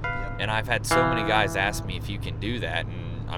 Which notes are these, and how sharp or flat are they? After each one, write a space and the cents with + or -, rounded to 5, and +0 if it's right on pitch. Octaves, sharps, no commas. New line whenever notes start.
B4 +0 F5 +0
E3 +0 F5 +0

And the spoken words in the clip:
Yep. And I've had so many guys ask me if you can do that, and I